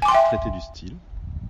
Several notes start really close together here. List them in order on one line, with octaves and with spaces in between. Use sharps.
G#5 D6 C6 G5 E5